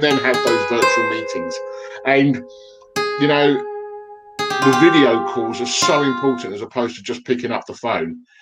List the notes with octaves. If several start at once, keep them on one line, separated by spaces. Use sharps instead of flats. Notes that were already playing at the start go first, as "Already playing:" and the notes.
G#4
G#4
B4
C5
G#4
G#4
G4
F4
G4
F4